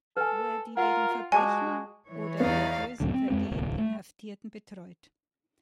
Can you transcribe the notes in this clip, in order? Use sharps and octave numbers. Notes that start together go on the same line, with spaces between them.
A4 B4 G#5
F4 A#4 F#5
G#3 F#4 D5 G#5 A5 D6
E3 C#5
E2 B3 D#4 D5 F5
C#2 F#2 A2 D3
C4
F2 G#3 C4
D1 C2
A3